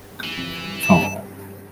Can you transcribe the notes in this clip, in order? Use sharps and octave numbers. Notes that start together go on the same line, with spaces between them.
E3
E7